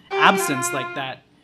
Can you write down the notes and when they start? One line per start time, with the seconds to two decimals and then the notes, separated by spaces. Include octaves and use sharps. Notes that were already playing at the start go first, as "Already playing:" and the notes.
0.11 G4
0.39 F4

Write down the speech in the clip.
absence like that,